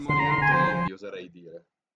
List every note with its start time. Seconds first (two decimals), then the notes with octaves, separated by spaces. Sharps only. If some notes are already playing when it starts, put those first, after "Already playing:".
0.09 D3 C6
0.20 A#5
0.24 D3
0.30 C6
0.38 D3 G#5
0.53 F3 C5
0.67 F3